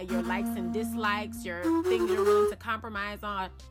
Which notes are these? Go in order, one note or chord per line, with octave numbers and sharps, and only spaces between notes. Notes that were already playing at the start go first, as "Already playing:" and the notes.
A#3
A#3
E4
F#4
F4
F#4
G4
G#4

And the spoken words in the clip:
your likes and dislikes your things you're willing to compromise on